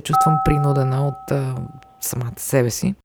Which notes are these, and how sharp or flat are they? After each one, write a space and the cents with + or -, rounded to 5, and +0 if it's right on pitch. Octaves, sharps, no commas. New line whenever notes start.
G5 -30 E6 -30